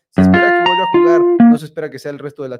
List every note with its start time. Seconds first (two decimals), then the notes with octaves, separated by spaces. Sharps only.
0.18 F#2
0.34 F4
0.66 A#5
0.94 F4
1.40 A#3